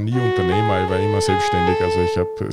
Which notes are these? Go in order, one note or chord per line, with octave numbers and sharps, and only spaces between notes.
F#4
G#4
A4
G#4
A4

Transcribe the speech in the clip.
nie Unternehmer, ich war immer selbstständig, also ich habe